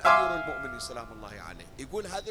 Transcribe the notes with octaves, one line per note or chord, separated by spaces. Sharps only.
E5 F5 G#5 C6 D6 E6